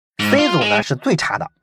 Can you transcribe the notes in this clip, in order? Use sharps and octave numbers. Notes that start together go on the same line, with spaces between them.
G#2
F4
G#3